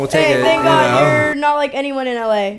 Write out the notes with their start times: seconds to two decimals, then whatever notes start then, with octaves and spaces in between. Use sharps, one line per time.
0.17 C#3 D5
0.42 C#4 A5 C#6
0.57 E6
0.68 F#3 B5 D6
0.93 C#3 C#6 E6